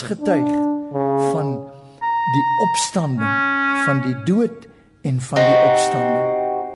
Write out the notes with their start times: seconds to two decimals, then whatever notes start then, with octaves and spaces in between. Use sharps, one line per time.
0.20 D4
0.93 C#3
2.03 A#5
3.19 C#4
5.36 C4 D#4 F#4 G4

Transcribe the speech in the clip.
getuig van die opstanding, van die dood en van die opstanding.